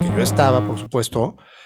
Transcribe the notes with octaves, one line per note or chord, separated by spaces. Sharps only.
F3
G#2
F#3
G#2